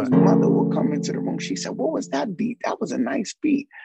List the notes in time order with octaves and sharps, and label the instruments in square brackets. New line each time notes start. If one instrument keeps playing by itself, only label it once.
[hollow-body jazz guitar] D3 F3 A3 C#4 G#4 A#4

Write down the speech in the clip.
his mother would come into the room. She said, What was that beat? That was a nice beat.